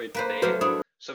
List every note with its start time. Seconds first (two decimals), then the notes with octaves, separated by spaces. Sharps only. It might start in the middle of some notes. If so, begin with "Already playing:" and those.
0.15 A#3 B4 C5
0.42 F#3 A3 F#4 B4 C5 D6
0.61 D4 E4 C5 C#5 D#6